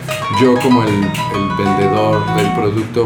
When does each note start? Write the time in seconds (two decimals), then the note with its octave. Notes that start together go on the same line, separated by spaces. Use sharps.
0.08 D#5 D#6
0.22 A#4 C#6
0.33 B5
0.40 D#4 A#5
0.56 D#4 G#5
0.71 D#5 B5
0.87 A#4 A#5
1.02 D#4 A#5
1.18 D#4 B5
1.34 D#5 C#6
1.50 B4
1.66 F#4
1.81 F#4
1.97 D#5
2.13 B4
2.28 F#4
2.44 F#4